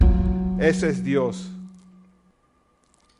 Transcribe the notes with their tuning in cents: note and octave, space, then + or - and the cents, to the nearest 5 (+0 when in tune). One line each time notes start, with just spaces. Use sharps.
F#3 +0 F4 +10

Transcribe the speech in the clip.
Ese es Dios.